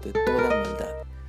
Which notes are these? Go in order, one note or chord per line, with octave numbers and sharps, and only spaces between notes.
A4
B4
A#4
D#5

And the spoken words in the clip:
de toda maldad.